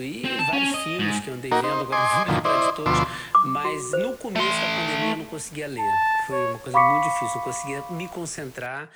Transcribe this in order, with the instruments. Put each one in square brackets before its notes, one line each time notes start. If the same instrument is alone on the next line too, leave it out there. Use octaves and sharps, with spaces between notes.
[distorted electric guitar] C4
A5
C#4
D#5
G#2
[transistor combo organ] A#3 D#4 F#4 A#4
D#4 C5
D#5 G#5 C6 D6
F#2 A#2 D3 D#3 F3
E4 C5 D5 D#5
D2 B2 F3 C6 D6 E6
[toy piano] D6
F#4
C5
[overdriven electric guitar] A3 C6
[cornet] A5
C#5
[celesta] F5 B5 C#6 D6 B6 C#7